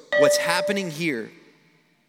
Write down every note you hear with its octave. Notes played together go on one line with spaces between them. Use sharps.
D5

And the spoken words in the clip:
what's happening here